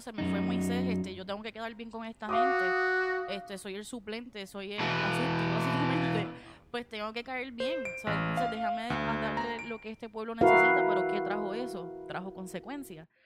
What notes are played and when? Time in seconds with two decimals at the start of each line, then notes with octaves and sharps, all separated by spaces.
0.18 F#2 D#4
2.29 F#4 F5 D6 D#6
4.80 B2 E3
7.60 C5
7.85 D7
8.07 A1
8.37 F5
8.90 D2
9.37 A#5
9.59 D7
10.41 E4 F#4 A#4 B4 F5